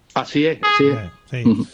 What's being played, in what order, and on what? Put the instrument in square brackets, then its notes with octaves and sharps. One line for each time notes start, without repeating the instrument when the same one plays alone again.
[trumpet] G#4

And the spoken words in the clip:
Así es, así es. Sí.